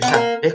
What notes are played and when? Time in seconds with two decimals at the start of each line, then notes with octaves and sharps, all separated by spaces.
0.02 B3
0.08 G4
0.14 A#3